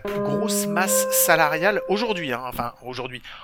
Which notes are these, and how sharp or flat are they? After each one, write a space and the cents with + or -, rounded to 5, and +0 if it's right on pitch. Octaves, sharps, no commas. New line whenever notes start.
G#3 -35
C5 +0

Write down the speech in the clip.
plus grosse masse salariale aujourd'hui, hein, enfin aujourd'hui,